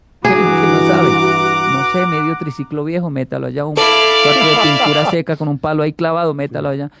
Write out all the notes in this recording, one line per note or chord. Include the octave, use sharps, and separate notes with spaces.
G2 E3 F#4 G#4 F#5 A#5 D6
E4 A4 D5 F5